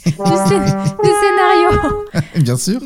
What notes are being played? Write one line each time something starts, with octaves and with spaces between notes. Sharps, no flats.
G3
G#4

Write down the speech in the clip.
du scé- du scénario. bien sûr.